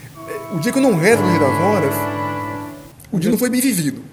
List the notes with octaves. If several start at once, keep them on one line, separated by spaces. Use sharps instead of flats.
E4 C#6
G#2 D3 E3 C#4 D4 B5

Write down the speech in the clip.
É, O dia que eu não rezo a liturgia das horas, o dia não foi bem vivido.